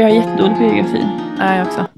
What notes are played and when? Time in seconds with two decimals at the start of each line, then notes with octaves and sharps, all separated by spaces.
0.10 F3
0.27 G#4
0.41 G#3
0.55 F4
0.69 A#3
0.83 C#4
1.01 D4
1.18 D#4
1.36 D4
1.48 G#4
1.64 E4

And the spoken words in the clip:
Jag är jättedålig på geografi. Ja, jag också.